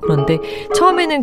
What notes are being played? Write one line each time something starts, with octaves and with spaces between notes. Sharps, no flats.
E4 G#4 A4
C#4 A4 B4 C#5 E5 G#5
G#4 A4 D5 F#5 D6 E6
D4 A#4 G5 C6 E6